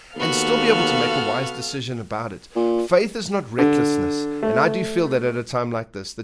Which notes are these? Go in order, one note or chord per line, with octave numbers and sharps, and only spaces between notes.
D#2 B3 F#4 A4 F5 F6
A#2
D3
A3